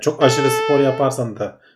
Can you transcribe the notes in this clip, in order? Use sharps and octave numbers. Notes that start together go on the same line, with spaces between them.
A4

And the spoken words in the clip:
Çok aşırı spor yaparsan da